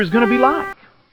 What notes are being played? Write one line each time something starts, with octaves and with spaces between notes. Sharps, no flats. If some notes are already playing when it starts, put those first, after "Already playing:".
G4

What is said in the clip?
is going to be like.